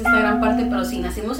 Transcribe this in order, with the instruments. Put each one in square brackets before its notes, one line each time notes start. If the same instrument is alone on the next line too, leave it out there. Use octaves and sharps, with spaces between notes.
[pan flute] B3 [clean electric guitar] F5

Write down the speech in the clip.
esta gran parte, pero sí, nacimos